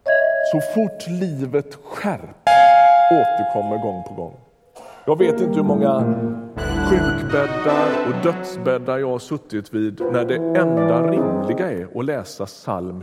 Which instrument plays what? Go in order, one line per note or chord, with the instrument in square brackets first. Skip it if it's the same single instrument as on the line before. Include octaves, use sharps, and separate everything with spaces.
[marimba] C#5 D#5 E5 G#6
[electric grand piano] F5 G#5
[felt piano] A#3
G3
A2
A#2
[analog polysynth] G1 D2 A2 D3 E4 F#6
D#4 F#4 D#5
C4 D4 A4 B4 E5 A5
F#3
[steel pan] F4 B4 C5
[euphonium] E3
[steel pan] D5
C4 D#4 G#4